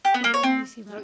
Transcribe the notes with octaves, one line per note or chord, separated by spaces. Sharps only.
G4
B3
A#3
C#5
C4